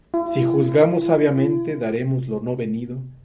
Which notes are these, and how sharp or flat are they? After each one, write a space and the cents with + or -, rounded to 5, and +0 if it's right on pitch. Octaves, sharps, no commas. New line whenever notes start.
E4 +45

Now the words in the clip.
Si juzgamos sabiamente, daremos lo no venido